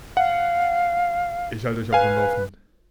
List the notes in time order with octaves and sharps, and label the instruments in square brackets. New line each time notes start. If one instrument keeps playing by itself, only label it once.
[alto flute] F5 [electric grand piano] F#5
[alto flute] B4 [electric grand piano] F5 G#5